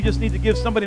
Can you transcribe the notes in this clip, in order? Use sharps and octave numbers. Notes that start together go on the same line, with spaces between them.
B1 C#4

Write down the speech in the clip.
just need to give somebody